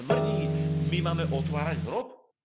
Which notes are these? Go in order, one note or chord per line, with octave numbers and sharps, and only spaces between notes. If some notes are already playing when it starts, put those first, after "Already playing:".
F2 D#3 G#4 D5 E5